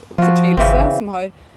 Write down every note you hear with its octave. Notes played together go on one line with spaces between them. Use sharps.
F3 F4 F#4
G#1 C#3 E3 C4